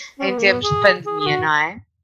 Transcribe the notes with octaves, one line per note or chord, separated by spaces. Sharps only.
C#4
B3
A#3
B3
G#4
G#4
G#4
F#4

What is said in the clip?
em termos de pandemia, não é?